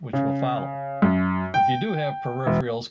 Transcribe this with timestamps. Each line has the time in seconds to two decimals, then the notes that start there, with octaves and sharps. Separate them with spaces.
0.13 C#3
1.02 F#2
1.54 G5
2.47 E1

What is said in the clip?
which will follow. If you do have peripherals